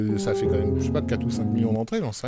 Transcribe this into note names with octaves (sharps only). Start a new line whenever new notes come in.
G3
G3 G4
F2 G#4
C3
A#3
C3
A#3
G#2